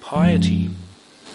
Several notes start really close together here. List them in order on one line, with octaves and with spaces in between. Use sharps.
F3 G#3 F#2